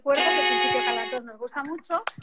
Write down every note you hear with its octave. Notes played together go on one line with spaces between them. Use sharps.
F#4 G#4